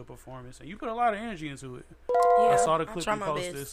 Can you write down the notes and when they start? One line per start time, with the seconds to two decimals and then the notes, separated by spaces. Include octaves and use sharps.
2.09 B4
2.15 F5
2.20 C6
2.25 B4
2.30 F5